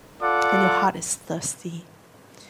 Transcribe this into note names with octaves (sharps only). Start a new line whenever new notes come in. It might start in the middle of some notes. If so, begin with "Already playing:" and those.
F4 A4 D5 F#5 D6